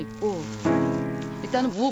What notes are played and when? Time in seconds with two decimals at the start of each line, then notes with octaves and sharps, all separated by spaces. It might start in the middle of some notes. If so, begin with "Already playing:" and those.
Already playing: A2
0.65 C3 E3 G#3 C#4 E4